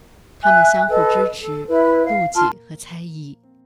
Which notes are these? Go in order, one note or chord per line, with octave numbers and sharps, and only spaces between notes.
E5 G#5 F#6
A4 B4 D#5
A4
E4 B4
F5
F4 A5 C6 F6